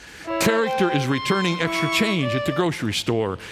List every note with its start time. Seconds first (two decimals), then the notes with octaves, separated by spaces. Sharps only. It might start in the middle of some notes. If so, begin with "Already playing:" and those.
0.26 E4 C#5
0.63 C5 G5
1.10 C6
1.63 E4 C#6
2.20 D5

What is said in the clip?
Character is returning extra change at the grocery store.